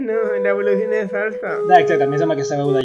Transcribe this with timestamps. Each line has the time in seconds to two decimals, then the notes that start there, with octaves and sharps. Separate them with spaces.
0.11 B4
1.48 G#4
2.65 G4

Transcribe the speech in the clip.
no, la evolución es falsa. Ah, exacte, més amb aquesta veu de